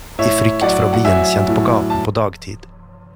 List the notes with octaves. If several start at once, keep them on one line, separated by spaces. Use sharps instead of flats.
A2 C#5 E5
F#3 D5 F#5
F#5
F#3 E5 G#5
A2
A5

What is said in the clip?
i frykt for å bli gjenkjent på gaten på dagtid.